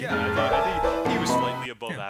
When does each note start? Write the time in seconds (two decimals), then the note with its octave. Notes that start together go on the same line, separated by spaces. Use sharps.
0.09 F1 F2 G#2 G#3 F6 A6
0.36 C#5 D5 E5 G5 D6 E6
0.51 A#4 C5 E5 G#5 A5
0.83 E4 B4 C5 D5
1.05 C2 G2 F3 A#3 C5 F#5
1.29 C3 B4 D#5 B5